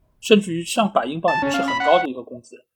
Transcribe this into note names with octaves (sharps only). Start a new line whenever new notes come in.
A5
C#4
F5
B5
F#5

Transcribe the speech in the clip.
甚至于上百英镑已经是很高的一个工资。